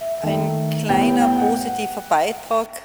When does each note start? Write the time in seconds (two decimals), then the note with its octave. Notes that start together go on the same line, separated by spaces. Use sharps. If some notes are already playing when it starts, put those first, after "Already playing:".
Already playing: E5
0.23 D#3 A3
0.89 A2 G3 B3 G5
1.21 G5
1.38 F#5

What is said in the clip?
ein kleiner positiver Beitrag